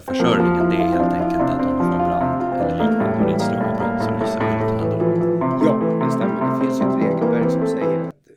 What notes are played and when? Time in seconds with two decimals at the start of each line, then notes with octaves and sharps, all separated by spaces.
0.08 C4
0.19 F3 A#3
0.39 F3 F4
0.60 F3 E4
0.79 E4 F4
0.92 C4
1.00 F3 D4
1.20 E4 F4
1.39 C3 D4
1.59 C4
1.80 F3
1.99 F4
2.20 C3
2.40 F4
2.52 C4
2.60 E3 D4
2.80 A3 A#3
3.00 A2 G3
3.20 E3 G3
3.40 A#3
3.60 A2
3.80 A#3
4.00 A2
4.21 A2
4.40 A2
4.60 A2
4.81 E3
5.00 E3 F3
5.21 E3
5.41 C3
5.61 C3 A3
5.81 E3
6.00 C3
6.21 G3
6.41 C3
6.61 C4
6.81 C3 G3
7.01 E3 G3
7.21 E3 A#3
7.41 E3 C4
7.61 A3
7.81 E3